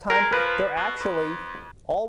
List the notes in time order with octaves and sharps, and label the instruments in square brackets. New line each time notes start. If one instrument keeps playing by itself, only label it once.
[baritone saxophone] G#3 [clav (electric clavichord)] A#4
[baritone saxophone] F3 [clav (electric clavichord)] B4
[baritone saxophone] B2
F2